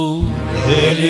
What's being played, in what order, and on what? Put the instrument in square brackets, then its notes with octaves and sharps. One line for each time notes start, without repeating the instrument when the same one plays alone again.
[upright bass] D#2 A2 [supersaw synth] C3 D#3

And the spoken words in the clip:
Ele